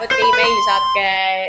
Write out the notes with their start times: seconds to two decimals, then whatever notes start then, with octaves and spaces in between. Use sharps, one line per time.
0.11 C5
0.22 B5
0.33 B4
0.44 C6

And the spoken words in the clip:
võtke email, saatke,